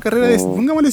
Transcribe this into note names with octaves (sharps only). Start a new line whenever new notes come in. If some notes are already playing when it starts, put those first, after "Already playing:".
F#2